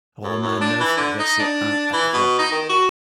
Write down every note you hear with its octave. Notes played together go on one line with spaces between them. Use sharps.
F#2
F#2
D4
E3
D3
D#4
D4
E3
B2
D#4
D#3
F#4